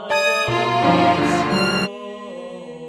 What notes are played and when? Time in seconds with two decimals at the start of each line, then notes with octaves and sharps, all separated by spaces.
0.10 D5 A5 D#6 G#6
0.48 B2 A#3 F4
0.82 G2 F3 C#4 D#4
1.18 D2 D3
1.52 F#3 G3 F6